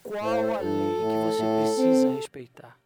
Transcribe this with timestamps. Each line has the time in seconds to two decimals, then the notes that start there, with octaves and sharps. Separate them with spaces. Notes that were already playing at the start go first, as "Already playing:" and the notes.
0.21 A2 C5
0.60 G2 A4
0.99 A2
1.39 A2
1.77 C4